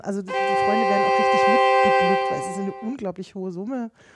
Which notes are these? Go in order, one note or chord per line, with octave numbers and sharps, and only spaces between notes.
G4 C5